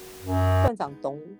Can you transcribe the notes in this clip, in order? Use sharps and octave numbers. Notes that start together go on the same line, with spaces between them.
F#2